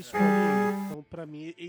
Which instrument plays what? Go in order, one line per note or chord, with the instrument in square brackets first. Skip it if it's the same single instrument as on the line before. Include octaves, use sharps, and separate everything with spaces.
[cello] G3 [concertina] G#4